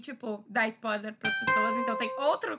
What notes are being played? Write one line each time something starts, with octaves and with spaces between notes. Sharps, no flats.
G5
C5